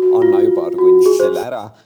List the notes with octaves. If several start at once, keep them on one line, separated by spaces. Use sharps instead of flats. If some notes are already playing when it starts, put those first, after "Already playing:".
Already playing: F#4
F4
F#4
G#4
C5